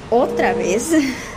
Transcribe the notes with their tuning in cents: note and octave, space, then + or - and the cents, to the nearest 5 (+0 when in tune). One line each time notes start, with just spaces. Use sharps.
G#3 +0 A#4 +35